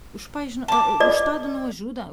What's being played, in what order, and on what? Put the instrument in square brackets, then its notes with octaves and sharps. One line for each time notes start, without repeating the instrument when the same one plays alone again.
[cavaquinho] A5 D6
[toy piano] D5 D#5